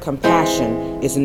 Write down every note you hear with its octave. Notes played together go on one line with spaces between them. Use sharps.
E3 G#3 C4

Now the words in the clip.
compassion is in